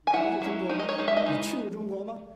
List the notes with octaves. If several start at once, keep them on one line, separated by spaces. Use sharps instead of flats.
G#5
F#3 C#4 E4 F#5
F#3 C#4 E4
D#3 G#3 D#4
D#5
C#5
D#3 G#3 D#4
E5
D#5
E3 G#3 D#4